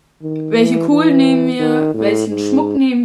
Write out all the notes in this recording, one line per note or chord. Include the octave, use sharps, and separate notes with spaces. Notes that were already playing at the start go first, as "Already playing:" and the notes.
D#3
E3
E3
D#3
A2
G#2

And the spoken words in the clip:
welche Kugeln nehmen wir, welchen Schmuck nehmen